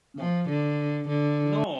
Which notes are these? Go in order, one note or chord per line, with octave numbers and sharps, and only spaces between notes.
F3
D3
D3